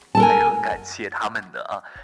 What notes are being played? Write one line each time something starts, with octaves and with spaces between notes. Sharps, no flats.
A4 A#4 G#5 A5